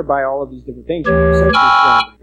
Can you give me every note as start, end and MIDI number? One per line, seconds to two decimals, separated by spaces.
1.06 1.49 38
1.06 1.49 52
1.06 1.49 67
1.06 1.49 73
1.53 1.99 79
1.53 1.99 80
1.53 1.99 83
1.53 1.99 85
1.53 1.99 88
1.53 1.99 89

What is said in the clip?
by all of these different things, you're essentially swearing by